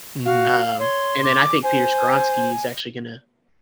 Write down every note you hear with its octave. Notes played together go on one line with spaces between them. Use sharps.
F#4 F5
C#5 C6
D6
C5 G#5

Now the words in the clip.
Mm-hmm. Um, and then I think Peter Skoronski is actually going to